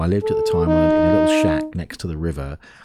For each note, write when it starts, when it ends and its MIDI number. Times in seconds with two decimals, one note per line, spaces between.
0.23 0.64 69
0.67 1.68 63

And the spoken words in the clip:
I lived at the time on a, in a little shack next to the river